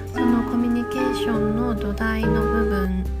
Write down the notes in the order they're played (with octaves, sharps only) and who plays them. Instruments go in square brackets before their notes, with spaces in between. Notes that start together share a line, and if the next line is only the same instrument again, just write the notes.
[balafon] A#3 C4 E4 [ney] G#4
[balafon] D4 G4
[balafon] D#3 G3 D#4 [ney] G#4